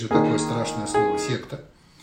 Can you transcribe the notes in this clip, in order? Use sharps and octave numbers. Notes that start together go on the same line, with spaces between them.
D#3 A#3 G#4
G#4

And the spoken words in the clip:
же такое страшное слово секта–